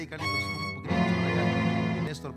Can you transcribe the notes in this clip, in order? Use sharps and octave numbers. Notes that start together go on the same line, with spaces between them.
G2 C#6
F2 A2 E3 F#3 F4